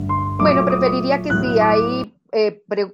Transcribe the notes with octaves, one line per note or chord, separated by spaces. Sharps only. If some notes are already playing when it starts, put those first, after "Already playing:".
Already playing: G2 D3 A3
C6
A#2 F#3 A3 D6
D#6
A2 F#3 A3 F#6
D6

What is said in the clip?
Bueno, preferiría que si hay eh,